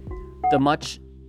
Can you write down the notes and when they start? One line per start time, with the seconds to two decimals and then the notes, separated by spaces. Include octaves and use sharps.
0.11 F#4
0.44 A4 F#5